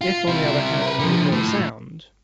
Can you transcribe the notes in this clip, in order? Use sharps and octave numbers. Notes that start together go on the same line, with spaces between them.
F4
C3 E4
A#4 B4
D3 F3
A2